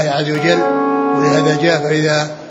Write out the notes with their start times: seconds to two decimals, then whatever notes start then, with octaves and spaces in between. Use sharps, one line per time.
0.34 D3 G3
0.54 B3 C#4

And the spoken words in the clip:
عز وجل ولهذا جاء فإذا